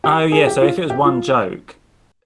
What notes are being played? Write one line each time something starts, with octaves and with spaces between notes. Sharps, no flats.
G4
G#4
G4
F4
G4
F4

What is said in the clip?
Oh, yeah. So if it was one joke,